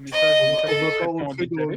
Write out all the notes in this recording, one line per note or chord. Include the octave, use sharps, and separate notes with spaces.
D#5
A4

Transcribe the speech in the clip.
message. On où, en fait, on va pas rentrer dans décalé.